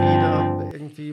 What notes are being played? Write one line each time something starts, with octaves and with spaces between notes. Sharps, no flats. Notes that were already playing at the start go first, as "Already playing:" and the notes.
Already playing: G2 D3 F3 C4